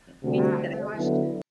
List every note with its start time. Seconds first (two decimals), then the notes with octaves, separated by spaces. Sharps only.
0.23 D2 C3 G3
0.95 D3 F#3 B3 E4